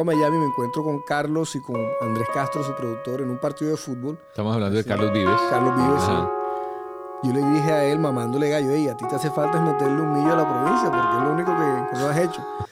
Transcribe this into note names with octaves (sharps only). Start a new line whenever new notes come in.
B4
C#5
C#5
D#5
D#5
D#5
C#5
F4
F#4
G#4
G#4
F#4
G#4
F#4
D#4
F4
F4
F#4
G#4